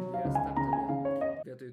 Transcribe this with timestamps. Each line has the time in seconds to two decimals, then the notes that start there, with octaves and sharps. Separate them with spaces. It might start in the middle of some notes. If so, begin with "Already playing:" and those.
Already playing: F#3
0.14 F5
0.25 C#2
0.35 G#5
0.57 C#3 A#5
0.73 G#5
0.89 C#3 F5
1.05 C#5
1.21 D#5